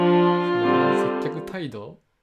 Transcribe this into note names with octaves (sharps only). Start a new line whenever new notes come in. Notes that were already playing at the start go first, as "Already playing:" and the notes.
Already playing: F3 D4 F4
D3 G3 C4